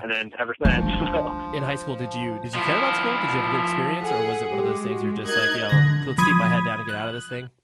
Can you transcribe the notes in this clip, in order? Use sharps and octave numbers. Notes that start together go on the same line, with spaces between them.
F3 D4
F3 E4
G#4 A4 F#5
G#3 G4
F#4
D#4 A#4 F#6 G#6
D3 A#6
F3 B5 D#6 G#6
F#6